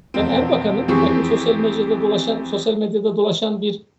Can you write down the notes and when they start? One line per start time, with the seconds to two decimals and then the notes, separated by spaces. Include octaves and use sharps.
0.14 E1 F2 C4
0.88 F2 E3 C4 G4 G#4 C#6